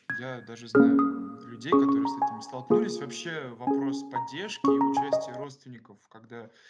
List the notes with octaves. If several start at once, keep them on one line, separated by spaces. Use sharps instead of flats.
G#6
A#3 C#4 G#4 F6
D#6
C#4 G#4 C#6
C#6
A#5
G#5
A#3 F4 G#4
C#4 G#4 G#5
A#5
C#4 G#4 C#6
A#5
G#5
D#5